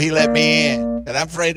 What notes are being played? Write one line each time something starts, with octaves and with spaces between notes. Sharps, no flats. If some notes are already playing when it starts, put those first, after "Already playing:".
A#3 D5